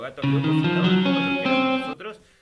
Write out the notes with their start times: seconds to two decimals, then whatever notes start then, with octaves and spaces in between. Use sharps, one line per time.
0.24 C#3
0.44 D#3
0.64 F3
0.84 F#3
1.05 C#4
1.46 C4